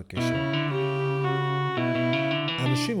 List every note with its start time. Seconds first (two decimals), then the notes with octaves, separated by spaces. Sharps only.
0.17 B2 E4
0.35 C#3
0.53 D3
0.70 C#3 G4
1.24 F#4
1.77 B2 E4
1.95 B2
2.13 C#3
2.31 D3
2.48 E3
2.66 D4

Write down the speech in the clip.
הקשר. אנשים